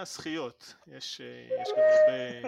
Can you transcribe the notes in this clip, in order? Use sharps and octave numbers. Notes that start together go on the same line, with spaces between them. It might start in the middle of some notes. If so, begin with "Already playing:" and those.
C5
F#5
G#4
D#5